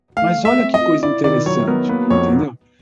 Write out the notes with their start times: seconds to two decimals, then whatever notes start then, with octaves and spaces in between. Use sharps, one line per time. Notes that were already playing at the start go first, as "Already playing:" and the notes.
0.17 A3 F5
0.38 A3
0.45 E5
0.60 C4
0.74 D#5
0.81 F4
1.03 E4 D5
1.24 D#3 D5
1.46 F#3 C#5
1.67 B3 A#4
1.89 A#3 B4
2.10 F2 C#5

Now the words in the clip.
Mas olha que coisa interessante, entendeu?